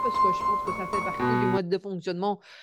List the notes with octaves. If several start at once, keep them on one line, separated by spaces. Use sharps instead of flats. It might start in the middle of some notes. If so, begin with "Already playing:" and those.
Already playing: C6
C6
C6
C#6
C#6
B2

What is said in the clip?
Parce que je pense que ça fait partie du mode de fonctionnement